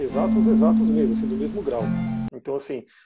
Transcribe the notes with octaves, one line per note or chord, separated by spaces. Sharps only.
A2 A3 C4 F5
C3 F3 A3 G5
F5
G5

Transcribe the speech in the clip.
Exatos, exatos mesmo, assim, do mesmo grau. Então, assim,